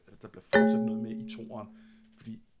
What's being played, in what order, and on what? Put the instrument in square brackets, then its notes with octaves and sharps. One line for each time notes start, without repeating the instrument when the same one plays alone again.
[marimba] A3 G#4 C#5